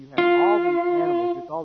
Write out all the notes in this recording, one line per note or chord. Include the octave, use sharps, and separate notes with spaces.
F4